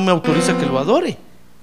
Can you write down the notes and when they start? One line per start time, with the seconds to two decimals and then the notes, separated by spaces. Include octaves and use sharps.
0.24 B3
0.28 F3
0.32 C4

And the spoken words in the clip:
me autoriza que lo adore.